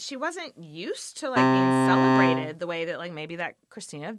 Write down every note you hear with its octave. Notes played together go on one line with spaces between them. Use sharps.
C3